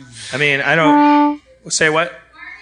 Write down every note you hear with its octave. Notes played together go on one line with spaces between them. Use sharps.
D4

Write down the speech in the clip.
I mean, I don't say what.